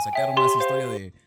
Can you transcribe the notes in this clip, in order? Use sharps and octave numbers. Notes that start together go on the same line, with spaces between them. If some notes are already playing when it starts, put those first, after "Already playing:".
Already playing: G#5
C#5 E5 G5
G4 C6
C5 F5